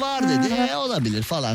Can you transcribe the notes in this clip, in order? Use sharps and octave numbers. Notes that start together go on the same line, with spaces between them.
C4
A#3
B3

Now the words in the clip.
Var dedi. E, olabilir falan.